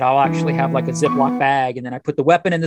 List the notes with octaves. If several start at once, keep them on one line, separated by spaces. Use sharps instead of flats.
E3 D4
A#3
B3 C#6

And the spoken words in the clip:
I'll actually have like a Ziploc bag, and then I put the weapon in the